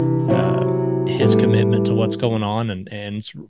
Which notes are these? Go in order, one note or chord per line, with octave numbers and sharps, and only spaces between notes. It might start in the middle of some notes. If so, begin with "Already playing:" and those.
Already playing: C3 E3 D4
C3 F#3 C4 E4
A2 G3 B3 E4 A4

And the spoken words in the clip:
uh, his commitment to what's going on, and and it's